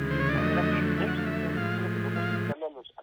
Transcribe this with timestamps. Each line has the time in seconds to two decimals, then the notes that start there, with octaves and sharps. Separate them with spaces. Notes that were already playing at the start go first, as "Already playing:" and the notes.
Already playing: D2 C#3 E3 G#3
0.11 C5
0.20 C#5
0.29 D5
0.38 F2 D3 F#3 A3 D#5
0.97 E5
1.07 F#5
1.18 F5
1.26 E5
1.57 A2 F3 G#3 F5
2.16 F5